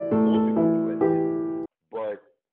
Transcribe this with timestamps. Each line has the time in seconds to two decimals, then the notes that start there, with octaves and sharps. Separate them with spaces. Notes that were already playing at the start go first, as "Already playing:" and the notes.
Already playing: E3 E4 D5
0.11 A2 A4
0.34 A4
0.56 E3 E4
1.01 E3 G4